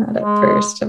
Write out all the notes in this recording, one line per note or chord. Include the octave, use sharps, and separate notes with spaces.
G#3